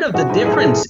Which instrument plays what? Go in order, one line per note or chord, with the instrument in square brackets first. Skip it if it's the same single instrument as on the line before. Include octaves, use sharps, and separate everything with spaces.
[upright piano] A#1 F#4
G#2 E3
A#1 G#4
A4
E3 G#4